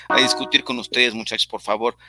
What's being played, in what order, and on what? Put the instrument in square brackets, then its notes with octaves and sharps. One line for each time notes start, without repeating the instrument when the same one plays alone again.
[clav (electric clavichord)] D#4 F#4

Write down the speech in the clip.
discutir con ustedes, muchachos, por favor.